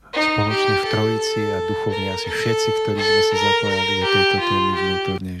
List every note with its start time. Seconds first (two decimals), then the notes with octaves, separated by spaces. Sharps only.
0.13 D#4
0.49 G4
0.84 A4
1.20 A4
1.91 A#4
2.26 A4
2.97 A4
3.33 A#4
3.68 A#4
4.03 G4
4.39 F4
4.74 G4